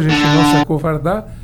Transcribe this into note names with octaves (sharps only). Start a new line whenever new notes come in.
D3